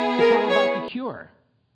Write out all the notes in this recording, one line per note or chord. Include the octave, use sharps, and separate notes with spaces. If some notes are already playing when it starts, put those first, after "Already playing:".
Already playing: B3 E4 G#4
A#4
C#5